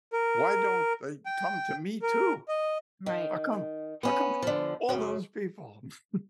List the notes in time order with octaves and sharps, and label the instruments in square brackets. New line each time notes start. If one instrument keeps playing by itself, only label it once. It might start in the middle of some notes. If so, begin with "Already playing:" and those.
[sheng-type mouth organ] A#4
G5
A#4
D#5
[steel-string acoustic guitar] D#3
B3 C#4
D3 F3
F#2 C#3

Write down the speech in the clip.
Why don't they come to me too? Right. How come? How come all those people